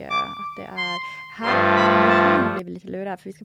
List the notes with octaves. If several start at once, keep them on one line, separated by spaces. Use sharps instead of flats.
D6
C6
G2 F3 A3 C6
B5
A5